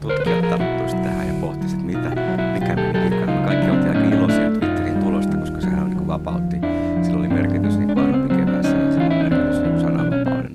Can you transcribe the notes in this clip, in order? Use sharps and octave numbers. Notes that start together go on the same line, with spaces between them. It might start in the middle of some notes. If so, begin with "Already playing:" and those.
Already playing: D2
A#4 C5
B4
F3 G#4 A#4
G#4 A#4
B1 E4 F#4
F#3
D2
F#3
B1 D#4 F4
G4
E4 F#4
F#3
E4 F#4
B1 F4 G4
G4 A4
F#3 G4 A4
G#4 A#4
C#2 D#4 F4
D4 E4
F#3
C4 D4
A2 C#4 D#4
C#4 D#4
A3 D4 E4
F#2 D#4 F4
G3
D#2
F#3
D#2
F3
F2 D4 E4
F3
G2 C4 D4
G#3
D4
C#2 B3 C#4
C4
F#3 C4
C4 D4
D2 C#4 D#4
E3 F4
E4
D#4
D#2 C4 D4
E3
B1 D4
C#4
C4